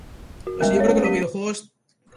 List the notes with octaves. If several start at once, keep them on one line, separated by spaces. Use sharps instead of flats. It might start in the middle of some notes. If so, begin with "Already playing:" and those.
F#4
G3 G#3 B3 C#4 A#4
G#3 C#5
A3 C#4
G4 B6 D#7